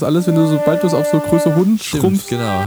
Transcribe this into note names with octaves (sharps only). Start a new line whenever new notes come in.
D4
G4